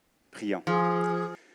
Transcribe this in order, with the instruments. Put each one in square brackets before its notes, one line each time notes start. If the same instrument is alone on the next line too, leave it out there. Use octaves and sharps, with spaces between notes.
[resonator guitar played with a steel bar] F3 [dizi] G#4